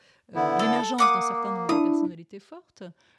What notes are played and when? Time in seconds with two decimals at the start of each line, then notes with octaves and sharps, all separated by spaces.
0.35 D3 B3 E4
0.59 A4
0.98 A#3 F#5 D6 D#6
1.69 D4 E4 D#6